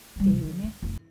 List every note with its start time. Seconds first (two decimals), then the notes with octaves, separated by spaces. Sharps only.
0.16 F#3 G3
0.28 D1 C3
0.44 D3 F#3
0.64 D4
0.82 F1 D#3